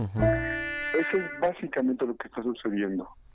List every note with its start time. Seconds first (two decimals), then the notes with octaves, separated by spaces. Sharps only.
0.19 A#1 D4 E4